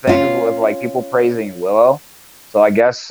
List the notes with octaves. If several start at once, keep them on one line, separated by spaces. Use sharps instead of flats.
C#4 F4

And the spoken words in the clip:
things with like people praising Willow. So I guess